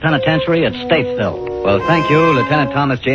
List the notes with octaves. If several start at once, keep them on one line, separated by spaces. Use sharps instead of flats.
C5
B3
D4 F#4 A#4
E3 F3 G#3 C5
C#4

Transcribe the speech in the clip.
Penitentiary at Statesville. Well, thank you, Lieutenant Thomas J.